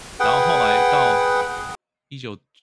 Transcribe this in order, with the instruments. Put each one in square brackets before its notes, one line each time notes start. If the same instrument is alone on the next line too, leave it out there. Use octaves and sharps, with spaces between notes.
[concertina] G#4 B4 F#5 G5